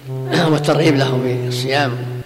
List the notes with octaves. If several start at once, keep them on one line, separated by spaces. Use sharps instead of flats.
C3
D3
C3
B2
C3
B2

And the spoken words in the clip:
والترغيب لهم في الصيام